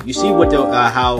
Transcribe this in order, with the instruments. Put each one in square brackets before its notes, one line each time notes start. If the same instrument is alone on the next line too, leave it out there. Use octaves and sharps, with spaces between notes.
[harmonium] A#3 G4 [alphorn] D4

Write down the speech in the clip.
You see what the uh, how